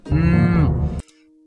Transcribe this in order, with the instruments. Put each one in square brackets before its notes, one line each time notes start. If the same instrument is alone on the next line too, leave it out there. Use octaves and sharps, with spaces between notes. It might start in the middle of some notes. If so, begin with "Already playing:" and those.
[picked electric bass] D#2 C#3
G#2 D3 A#3
E1 D#2 B2 F3
D2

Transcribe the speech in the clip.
うーん。